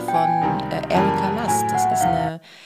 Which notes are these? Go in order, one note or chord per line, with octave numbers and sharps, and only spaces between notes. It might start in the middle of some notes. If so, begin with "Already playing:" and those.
Already playing: A#2 F#3 B3 D4 F4
G5
G#5
C#2 C3 D#3 G3 C4
F#2 C#3 E3 G3 A#3 A5
A2 F#3 A3 G#5
F#5
E5
E2 C3 D#3 F5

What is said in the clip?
von äh, Erika Last. Das ist eine